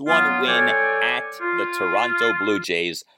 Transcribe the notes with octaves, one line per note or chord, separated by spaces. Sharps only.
F#3 B3 F4
A4 C#5 D5 G5 G#5
F4